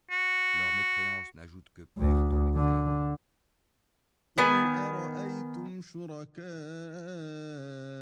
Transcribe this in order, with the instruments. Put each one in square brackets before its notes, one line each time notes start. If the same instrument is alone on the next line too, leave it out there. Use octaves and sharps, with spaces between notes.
[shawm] F#4
[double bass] D2
D3
[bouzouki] D#3 B3 G#5